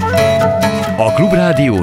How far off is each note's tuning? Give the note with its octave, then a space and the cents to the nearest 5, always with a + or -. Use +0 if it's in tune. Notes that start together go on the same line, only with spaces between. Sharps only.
E5 +15
E5 -20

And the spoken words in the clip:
A Klubrádió